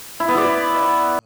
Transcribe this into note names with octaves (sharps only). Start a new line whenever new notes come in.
E4
B3
D5